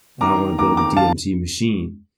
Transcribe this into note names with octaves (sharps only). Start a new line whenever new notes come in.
D#3 A#5 D6
D#2 A#5 D6
A#5 D6
F5 A5